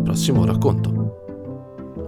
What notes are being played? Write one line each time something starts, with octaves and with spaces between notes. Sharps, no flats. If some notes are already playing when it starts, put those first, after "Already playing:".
Already playing: E3 A3 D4
A2 E3 A3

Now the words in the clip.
prossimo racconto.